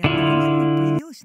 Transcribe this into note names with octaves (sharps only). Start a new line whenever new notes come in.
D3 E4 F4